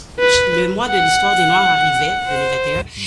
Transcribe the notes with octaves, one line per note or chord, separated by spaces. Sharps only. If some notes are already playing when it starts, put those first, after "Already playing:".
B4
F#5
C5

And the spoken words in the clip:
le mois de l'histoire des Noirs arrivait, 2021.